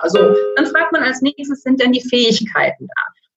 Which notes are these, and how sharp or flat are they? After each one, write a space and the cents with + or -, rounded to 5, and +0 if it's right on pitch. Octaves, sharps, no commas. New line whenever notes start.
G#4 +0 C5 -20